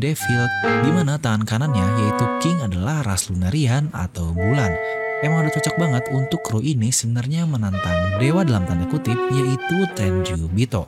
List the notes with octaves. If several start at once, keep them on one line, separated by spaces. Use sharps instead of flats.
G2 G5
A2 A#3 G#4 E6 C7
B3 C#5
A4 E5 F5
D#5
E4
C4
F#4
G5
F#3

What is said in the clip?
Devil di mana tangan kanannya yaitu King adalah ras Lunarian atau bulan. Emang udah cocok banget untuk kru ini sebenarnya menantang dewa dalam tanda kutip yaitu Tenryubito.